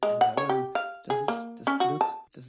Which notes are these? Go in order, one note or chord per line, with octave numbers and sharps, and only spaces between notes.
G#3
F#5
C#5
G4
F5
G#4
A#3
C#4
F#4
A5